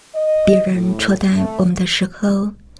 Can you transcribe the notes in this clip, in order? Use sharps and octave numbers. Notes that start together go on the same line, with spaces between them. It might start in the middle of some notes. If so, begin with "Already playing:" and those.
D#5
A2
A3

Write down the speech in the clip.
别人错待我们的时候，